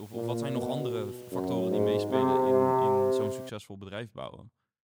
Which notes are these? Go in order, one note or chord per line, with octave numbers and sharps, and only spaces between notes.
A#2
B2
F#2
G#2
C3
C3